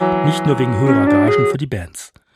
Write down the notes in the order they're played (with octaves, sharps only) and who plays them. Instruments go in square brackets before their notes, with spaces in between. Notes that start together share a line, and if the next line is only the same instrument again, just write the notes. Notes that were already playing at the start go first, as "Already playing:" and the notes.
Already playing: [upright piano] E3 F#3
[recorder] C#4
D4
G#4